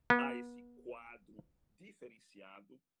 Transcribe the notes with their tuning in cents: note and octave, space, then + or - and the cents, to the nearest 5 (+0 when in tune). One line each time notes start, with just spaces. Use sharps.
B3 -35